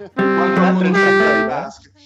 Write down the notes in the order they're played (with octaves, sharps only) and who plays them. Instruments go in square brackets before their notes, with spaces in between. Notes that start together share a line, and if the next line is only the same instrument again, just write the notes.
[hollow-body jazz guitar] G3 [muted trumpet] C4
[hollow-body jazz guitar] F#3
[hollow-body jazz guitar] G3 [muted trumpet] G4
[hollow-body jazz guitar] A3